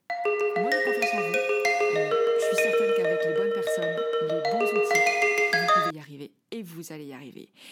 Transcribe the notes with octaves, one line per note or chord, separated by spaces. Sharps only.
F5
G#4
G#4
F5
C5 A#6
G#4
F5 D#7
G#4
C5 D#7
G#4
F5 C7
G#4
D#5
A#4
A#4
D#5
D#5 D#7
A#4
A#4
D#5
D#5
A#4
A#4
D#5
D#5
A#4
A#4
D#5
F5
G#4
G#4
F5 C7
F5 D#7
G#4 C7
G#4 C7
F5 G#6
D#5 D#6